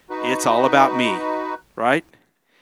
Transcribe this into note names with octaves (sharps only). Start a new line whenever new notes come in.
D#4 F#4 B4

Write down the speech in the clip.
it's all about me, right?